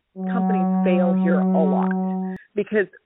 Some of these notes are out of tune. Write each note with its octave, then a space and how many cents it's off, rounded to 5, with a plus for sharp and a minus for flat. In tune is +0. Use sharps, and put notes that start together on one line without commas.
F#3 +20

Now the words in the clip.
companies fail here a lot because